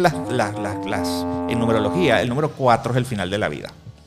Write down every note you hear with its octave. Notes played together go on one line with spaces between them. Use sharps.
F2
G#2
G#2
G#2
G2
F2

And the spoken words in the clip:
las, las, las, las- en numerología, el número 4 es el final de la vida.